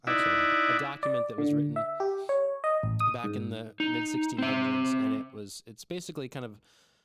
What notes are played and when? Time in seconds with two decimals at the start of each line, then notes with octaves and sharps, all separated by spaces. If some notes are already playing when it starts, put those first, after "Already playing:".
0.07 D#4 E4 D5 E5 F#5
1.03 D5
1.38 D3
1.76 E5
2.00 G4
2.29 C#5
2.64 D#5
2.83 A1
3.00 D#6
3.24 G#2
3.80 D#4
4.38 C4 E5